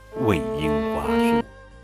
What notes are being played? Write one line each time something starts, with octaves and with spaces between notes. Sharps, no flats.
A3
A3
A#3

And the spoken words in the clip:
问樱花树